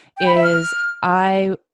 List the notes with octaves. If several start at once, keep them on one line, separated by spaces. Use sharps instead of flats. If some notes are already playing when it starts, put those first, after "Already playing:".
G5
B5
E5
F6